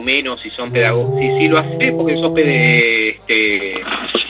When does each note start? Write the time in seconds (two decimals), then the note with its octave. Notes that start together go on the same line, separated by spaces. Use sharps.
0.65 B2
1.02 C#3 G4
1.62 E3
2.43 D#3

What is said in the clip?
menos, si son pedagogos, si, si lo hace porque sos este,